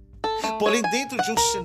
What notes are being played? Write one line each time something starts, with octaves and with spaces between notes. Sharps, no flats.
A4
A3
C#5
G#5
F#5
A#4